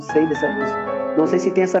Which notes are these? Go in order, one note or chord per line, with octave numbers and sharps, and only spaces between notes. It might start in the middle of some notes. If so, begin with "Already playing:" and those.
Already playing: A3
E2 G#5 G#6
A5 A6
G#3
E5 E6
C4 C#5 C#6
F#3